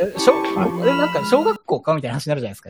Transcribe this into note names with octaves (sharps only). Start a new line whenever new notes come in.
C#4 E4 G4 A5 C#6
F3
B5 E6 F6
G#3 F6